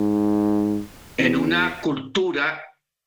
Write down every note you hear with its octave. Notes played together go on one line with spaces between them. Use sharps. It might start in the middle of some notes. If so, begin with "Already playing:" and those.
Already playing: G#2
E2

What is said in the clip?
en una cultura